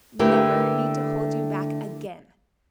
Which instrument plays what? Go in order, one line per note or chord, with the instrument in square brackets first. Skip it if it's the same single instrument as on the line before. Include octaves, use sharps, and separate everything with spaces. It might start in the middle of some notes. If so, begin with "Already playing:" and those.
[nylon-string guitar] D3 A3 E4 G4 A#4 B4